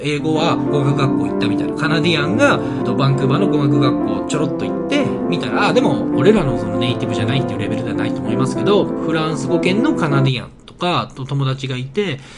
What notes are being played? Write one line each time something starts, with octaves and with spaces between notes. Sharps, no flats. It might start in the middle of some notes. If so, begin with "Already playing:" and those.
C3
F3 A3 D4 F4
C3
F3 A3 D4 F4
C3
G3 D4 F4
C3
G3 D4 F4
D3
A3 E4
D3
A3 E4
A2
F3 A3 D4 F4
A2
F3 A3 D4 F4
C3
G3 B3 F4
C3
G3 B3 F4
D3
A3 D4 F4
D3
A3 D4 F4
F3
C4 E4
F3
C4 E4
E3
G3 C4 F4
E3
G3 C4 F4
B2
A3 C4 F4
B2
A3 C4 F4
D3
F3 B3
D3
F3 B3
F3
C4 F4
F3
C4 F4
A2
F3 B3 F4
A2
F3 B3 F4
D3
F3 C4
D3
F3 C4
C3
G3 B3 E4
C3
G3 B3 E4
E3
A3 C4
E3
A3 C4
C3
E3 B3 E4
C3
E3 B3 E4
B2
G3 C4 E4